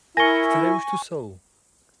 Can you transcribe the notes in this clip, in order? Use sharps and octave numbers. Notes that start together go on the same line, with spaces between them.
E4 A#4 G#5 C#6 A#6 G7